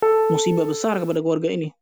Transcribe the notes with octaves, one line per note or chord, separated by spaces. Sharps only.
A4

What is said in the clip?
musibah besar kepada keluarga ini.